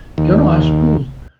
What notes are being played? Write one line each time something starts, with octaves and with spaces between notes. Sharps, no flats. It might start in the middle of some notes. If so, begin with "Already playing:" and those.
D#2